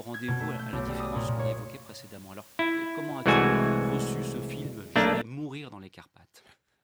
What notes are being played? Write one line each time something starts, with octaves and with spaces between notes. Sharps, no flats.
G#6
B2
A3
G6
B1
G3
D#6
A#2
A#2
C#5
E4
C2 E3 G#3 A3 F#4 G#5
B1 A3 A#3 D4